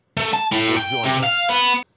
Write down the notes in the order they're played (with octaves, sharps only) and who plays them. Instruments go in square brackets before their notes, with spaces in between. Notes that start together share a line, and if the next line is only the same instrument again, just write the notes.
[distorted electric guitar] A3
A5
A2
G5
C3
F5
B3